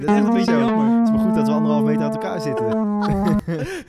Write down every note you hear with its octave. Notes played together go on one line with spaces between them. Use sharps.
G#3
A#3
A#3
A3
A#3
A3
G#3
G3
G#3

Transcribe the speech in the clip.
Dat echt is een niet beetje zo. jammer. Het is maar goed dat we anderhalf meter uit elkaar zitten.